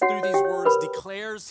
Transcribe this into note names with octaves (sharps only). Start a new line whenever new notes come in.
F#4 C#5 F#5
C#5
G4 G5
C#5
A#4 B4 B5